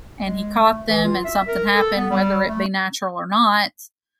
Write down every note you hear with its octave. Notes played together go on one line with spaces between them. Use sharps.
G#3
A3
E3
F4
E5
A#4
A4
B3
G3
A3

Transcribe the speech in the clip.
and he caught them and something happened, whether it be natural or not.